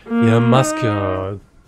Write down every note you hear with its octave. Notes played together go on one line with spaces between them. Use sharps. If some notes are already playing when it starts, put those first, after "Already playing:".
A#3
D#4